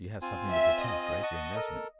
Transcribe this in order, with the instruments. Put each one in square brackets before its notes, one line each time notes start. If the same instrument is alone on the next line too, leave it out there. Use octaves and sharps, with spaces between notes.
[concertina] C4 F4 G#5
[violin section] E5
D#5
[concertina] F#5 A5 C#6
A4 A#4